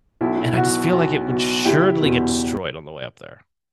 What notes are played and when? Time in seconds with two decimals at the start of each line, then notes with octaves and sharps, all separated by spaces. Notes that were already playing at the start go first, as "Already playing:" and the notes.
0.21 B1 E4
0.36 E4
0.57 B2 F#4
0.92 B1
1.29 B2
1.65 F#1 E4 G4
2.01 E2 B2